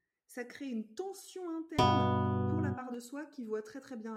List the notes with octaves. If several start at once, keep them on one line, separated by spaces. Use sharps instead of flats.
G2 B2 B3